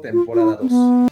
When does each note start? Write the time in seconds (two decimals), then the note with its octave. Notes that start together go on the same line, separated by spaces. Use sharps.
0.13 F4
0.34 F4
0.41 E4
0.62 C4
0.69 B3